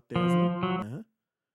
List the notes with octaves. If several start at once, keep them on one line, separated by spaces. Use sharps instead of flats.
F3
F#3